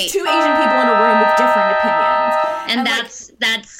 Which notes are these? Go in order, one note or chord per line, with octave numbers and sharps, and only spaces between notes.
D#5 E5 G5 A5 A#5 E6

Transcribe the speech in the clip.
there's two Asian people in a room with differing opinions, and, and that's like, that's